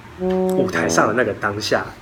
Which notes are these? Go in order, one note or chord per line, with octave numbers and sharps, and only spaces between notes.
F#3
E2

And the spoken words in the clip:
舞台上的那个当下